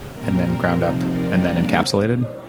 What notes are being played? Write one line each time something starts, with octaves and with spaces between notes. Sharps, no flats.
A#2 G3 C4 A#4
C3 F3 C4 D#4
A#4 D5
C3 G3 A#3 D4